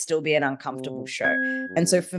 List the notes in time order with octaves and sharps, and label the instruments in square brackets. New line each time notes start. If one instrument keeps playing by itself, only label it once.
[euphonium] C3
[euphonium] C4 [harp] G#6
[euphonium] F#2